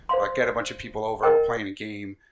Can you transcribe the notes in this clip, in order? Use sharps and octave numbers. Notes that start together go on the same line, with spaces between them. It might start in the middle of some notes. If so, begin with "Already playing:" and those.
C5 F5 C6
A#4 D#5 G5